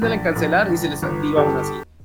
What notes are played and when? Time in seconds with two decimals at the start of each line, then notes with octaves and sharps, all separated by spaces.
0.02 A#1
0.36 A#1
0.69 G1
1.02 G1
1.36 G1 G4 A4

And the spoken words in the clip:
deben cancelar y se les activa aún así.